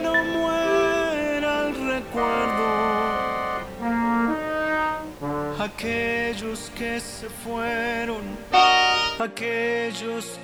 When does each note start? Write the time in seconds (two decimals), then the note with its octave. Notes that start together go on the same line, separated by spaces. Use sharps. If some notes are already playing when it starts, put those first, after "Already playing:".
0.14 A6
0.62 G4
2.16 D5 D#5 F#5 C6
3.80 A#3
4.28 D#4
5.21 D3
8.53 F#4 A#4 D#5